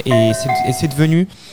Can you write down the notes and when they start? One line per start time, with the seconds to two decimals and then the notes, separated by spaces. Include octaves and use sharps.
0.11 F#4 E5
0.30 C#5
0.48 F#4 F#5